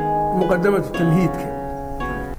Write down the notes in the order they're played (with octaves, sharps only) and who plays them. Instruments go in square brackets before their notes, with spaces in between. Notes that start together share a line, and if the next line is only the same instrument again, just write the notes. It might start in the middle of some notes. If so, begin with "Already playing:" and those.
Already playing: [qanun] D#3 G#3 B3 G#4
B4
C#3 F#3 B3 C#5
C#3 F#3 B3 C#5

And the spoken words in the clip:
muqadamatu tamhiidka.